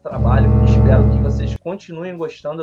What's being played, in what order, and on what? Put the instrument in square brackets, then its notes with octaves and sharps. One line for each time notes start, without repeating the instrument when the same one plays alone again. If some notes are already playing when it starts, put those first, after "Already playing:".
[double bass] C#2 A2